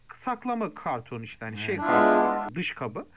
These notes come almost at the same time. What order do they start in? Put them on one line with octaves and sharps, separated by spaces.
D4 E4 F4 B3 G#3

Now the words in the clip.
saklama karton işte hani şey Evet. kartonu yani dış kabı.